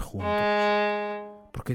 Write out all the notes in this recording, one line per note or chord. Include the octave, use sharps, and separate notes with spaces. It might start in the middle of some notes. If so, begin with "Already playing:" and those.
G#3